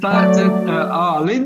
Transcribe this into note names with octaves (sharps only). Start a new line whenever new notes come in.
F#3 A3 D5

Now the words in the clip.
tá. Cê, uh, além